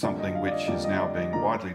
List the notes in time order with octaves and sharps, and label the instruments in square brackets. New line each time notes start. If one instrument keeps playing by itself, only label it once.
[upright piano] F2 D3 G3 A#3 D5
D#5
F5
D5
D#5
F2 D3 G3 A#3 D5
D#5
D5
D#5
D3 G3 A#3 A#5